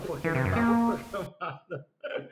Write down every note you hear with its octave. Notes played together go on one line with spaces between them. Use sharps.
E3
C3
F#2
A#3